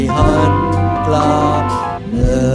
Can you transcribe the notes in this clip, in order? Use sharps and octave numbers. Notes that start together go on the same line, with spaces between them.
F4
F4
B3
F5
G5
D5
F#3
F4
A4
B4
G#5